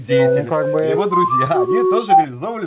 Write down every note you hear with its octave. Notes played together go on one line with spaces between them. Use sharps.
B4
C5
G#4
C6
D6
F#4
F#4
G5